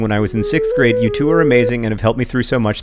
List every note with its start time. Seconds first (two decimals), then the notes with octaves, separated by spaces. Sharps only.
0.18 F#4
0.36 G#4
0.53 A4
0.71 B4
0.89 B4
1.06 G#4
1.24 A4
1.51 B4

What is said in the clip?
when I was in sixth grade. You two are amazing and have helped me through so much.